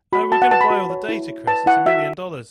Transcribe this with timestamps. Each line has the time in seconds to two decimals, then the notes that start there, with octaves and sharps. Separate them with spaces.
0.13 F#4 B5
0.32 F#4 A5
0.42 F#5
0.51 B4 A5
0.61 B5
0.70 F#4
0.90 C#5
1.09 E4
1.29 C#5
1.47 B4 A5
1.66 E4 F#5
1.86 F#4 E5